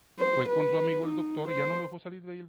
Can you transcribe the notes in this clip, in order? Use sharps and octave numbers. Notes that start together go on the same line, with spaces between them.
C5
B4
D#4
C5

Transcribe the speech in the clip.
fue con su amigo el doctor y ya no lo dejó salir de ahí el